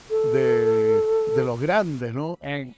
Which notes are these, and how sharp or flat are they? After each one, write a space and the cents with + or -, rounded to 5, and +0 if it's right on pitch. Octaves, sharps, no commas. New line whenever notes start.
A4 +0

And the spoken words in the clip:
de, de los grandes, ¿no?